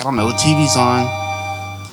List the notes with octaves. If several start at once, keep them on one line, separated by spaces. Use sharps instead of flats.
G2 D#4 G5 D6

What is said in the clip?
I don't know. The TV's on.